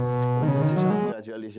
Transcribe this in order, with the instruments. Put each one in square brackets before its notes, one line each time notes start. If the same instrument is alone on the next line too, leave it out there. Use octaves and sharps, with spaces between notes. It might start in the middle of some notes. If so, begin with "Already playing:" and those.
Already playing: [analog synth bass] B2
D#3
C#3
D#3
F#3
G#3